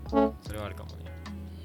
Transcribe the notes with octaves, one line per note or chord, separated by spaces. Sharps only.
A3 C#4